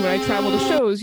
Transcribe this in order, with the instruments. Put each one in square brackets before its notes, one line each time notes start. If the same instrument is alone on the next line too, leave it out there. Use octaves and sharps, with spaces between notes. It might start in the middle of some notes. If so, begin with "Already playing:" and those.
Already playing: [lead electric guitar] C4 [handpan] G#4
[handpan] G4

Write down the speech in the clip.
when I travel to shows,